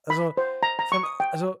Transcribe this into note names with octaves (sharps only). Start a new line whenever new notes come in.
B5
C5
A#5
A#5
C#6
D#6
G5